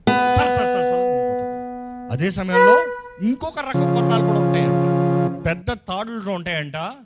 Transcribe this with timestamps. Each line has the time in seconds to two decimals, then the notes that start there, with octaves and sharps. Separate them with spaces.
0.07 B3
2.53 B4
3.74 C#3 F3